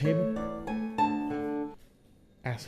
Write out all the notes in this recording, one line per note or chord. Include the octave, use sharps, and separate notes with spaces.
A3 C#5
E2 D5
A3 G#5
D2 A5
D3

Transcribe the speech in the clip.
him. Ask